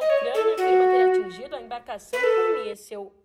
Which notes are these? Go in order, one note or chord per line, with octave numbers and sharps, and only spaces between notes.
D#5
C#5
A4
F#4
B4
A4